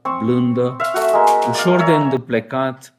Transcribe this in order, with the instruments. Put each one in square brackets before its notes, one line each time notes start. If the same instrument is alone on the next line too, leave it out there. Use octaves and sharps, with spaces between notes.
[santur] C4 C#6
E5 F5
A3 F#4
G#3 A#3
D5 F5
C#5 E5 A#5